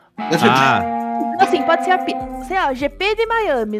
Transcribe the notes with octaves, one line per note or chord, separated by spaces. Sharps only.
A3 E5 F#5 G#5
A#3 A#4 F5
B3 C4 B4 G5